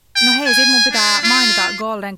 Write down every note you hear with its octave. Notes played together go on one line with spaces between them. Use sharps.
G5
G#5
D4
F4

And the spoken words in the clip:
No hei, sit mun pitää mainita Golden